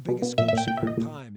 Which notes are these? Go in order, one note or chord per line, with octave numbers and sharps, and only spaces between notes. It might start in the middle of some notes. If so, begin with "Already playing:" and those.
B2
B2
A#2 E5
E5
A#2 G5
A#2 G5
E5
A#2 D#5
A#2